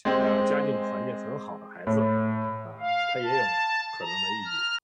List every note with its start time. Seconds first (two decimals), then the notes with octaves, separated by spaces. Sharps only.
0.05 G#3 C4 G4
1.87 A2
2.80 F5
3.24 A5
4.02 A#5
4.45 F6